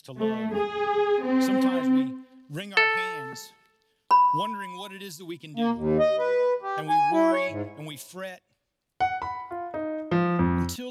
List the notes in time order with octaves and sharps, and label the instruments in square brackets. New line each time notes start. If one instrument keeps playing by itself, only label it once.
[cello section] A3
G#4
C4
[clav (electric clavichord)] A4
[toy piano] B5
[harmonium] A#3
D#2
D#5
B4
G4
G#5
E4
C#5
G#2
[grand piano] F#5
B5
F4
D#4
F3
F2